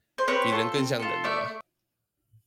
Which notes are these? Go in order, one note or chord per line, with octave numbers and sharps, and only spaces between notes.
C5
C4 B4 C#5
F4 A4
C4
F4 A4
A3 D5 E5